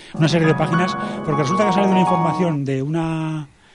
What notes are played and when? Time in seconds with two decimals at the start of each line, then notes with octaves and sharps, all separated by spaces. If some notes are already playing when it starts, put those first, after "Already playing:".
0.14 G#1
0.29 F#2
0.44 C#3 D#6 G#6
0.58 G#1
0.73 C#2 C#6 F#6
0.89 C#2
1.02 G#3
1.17 G#3
1.32 A#2 G#5 C#6
1.48 A#3 C#6
1.62 A#2 F#5 A#5
1.77 A#1 D#5 G#5
1.91 F#1 F#5 A#5
2.07 F#2 G#5 C#6
2.21 D#3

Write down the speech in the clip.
Una serie de páginas, porque resulta que ha salido una información de una,